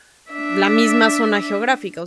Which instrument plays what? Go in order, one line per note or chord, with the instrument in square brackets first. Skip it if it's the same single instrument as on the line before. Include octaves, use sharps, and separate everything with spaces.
[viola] D4 E5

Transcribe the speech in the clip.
la misma zona geográfica, o